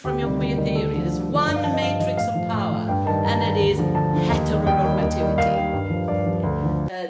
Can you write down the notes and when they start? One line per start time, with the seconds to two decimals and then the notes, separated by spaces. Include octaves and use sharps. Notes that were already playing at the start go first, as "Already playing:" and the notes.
0.04 D2 G4
0.22 C3 D#3 G3
0.39 D2
0.57 C3 D#3 G3
0.75 D2 A4
0.93 D3 F3
1.11 D2
1.29 D3 F3
1.46 G2 D5
1.56 F5
1.64 F3 A5
1.73 D#5
1.82 G2 F5
2.00 F3 D#5
2.17 A2 F5
2.35 F3
2.53 A2
2.71 F3
2.88 G2 G5
3.06 D#3 G3 A5
3.25 G2 A#5
3.32 A5
3.40 D#3 G3 A#5
3.60 D2
3.77 D3 F3
3.95 D2 A5
4.13 D3 F3
4.30 D#2
4.48 D#3 G3
4.66 D#2 G5
4.84 D#3 G3
5.02 D#2
5.20 D#3 G3
5.38 D#2 F5
5.55 D#3 G3
5.73 G2
5.90 F3
6.08 G2 D5
6.26 F3
6.43 D2
6.61 D3 F3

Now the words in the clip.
from your queer theory. There's one matrix of power, and that is heteronormativity. Uh,